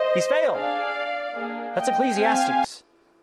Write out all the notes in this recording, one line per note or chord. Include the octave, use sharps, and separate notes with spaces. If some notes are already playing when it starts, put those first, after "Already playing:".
Already playing: C5 D#5
D4 G#4 D5 F5
A#3 D4 G#4
D#5 G5
C4 G4 F5 G#5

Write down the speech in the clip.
He's failed. That's Ecclesiastes.